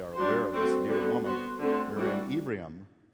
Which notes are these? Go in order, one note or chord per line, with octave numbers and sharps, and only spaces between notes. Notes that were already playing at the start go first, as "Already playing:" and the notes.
G3 D4 F#4 C5
A3 C4 F#4
D3 G3 B3 F#4
B3 F#4 C5
D3 A3 C4
E3 G3 D4 F#4